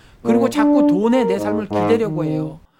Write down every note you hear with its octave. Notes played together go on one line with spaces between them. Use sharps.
A#2
D4
A#4
G#2
G#2
D#3